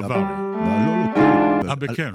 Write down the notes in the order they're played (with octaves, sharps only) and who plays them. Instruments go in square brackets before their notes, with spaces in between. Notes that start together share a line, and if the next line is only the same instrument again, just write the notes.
[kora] G3
[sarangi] A3
[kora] G#2 E3 F4 [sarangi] D4